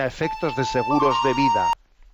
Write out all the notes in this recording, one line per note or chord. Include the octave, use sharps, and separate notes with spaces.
A5
D6
C6
A#5
A#5